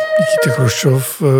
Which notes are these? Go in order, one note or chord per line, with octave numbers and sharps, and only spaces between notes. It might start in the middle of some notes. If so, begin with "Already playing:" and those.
Already playing: D#5
A#4